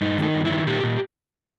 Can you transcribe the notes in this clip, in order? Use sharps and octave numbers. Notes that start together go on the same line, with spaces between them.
G2 D#4
D#3 D#4
G2
D#3 E4
A#2 G4
A#2